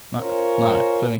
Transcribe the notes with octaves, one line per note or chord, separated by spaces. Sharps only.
C#4 F4 A#4 C5 C#5